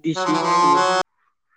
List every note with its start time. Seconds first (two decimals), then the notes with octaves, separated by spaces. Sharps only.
0.16 F#3
0.24 F3
0.33 E3
0.42 F3
0.75 F#3